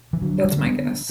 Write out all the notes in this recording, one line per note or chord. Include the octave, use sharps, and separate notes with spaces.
E3
D3 F#3
G3
D3
B3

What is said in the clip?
That's my guess.